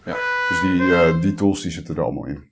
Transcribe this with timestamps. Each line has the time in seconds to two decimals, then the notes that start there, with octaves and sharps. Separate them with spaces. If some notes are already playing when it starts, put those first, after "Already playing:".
0.14 B4
0.80 C5